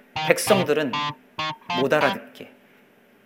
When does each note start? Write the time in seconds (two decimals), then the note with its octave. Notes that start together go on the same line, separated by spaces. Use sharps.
0.16 D#3
0.47 C3
0.93 D3
1.39 D#3
1.70 F3
2.01 G3